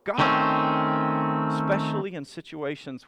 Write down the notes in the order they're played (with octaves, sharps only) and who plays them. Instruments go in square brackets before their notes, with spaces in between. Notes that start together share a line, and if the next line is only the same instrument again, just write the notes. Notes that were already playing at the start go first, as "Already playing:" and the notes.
[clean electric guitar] D#3 A3 C4 C#4